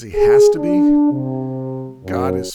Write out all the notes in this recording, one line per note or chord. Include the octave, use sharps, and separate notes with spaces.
G#4
D4
C3
F#2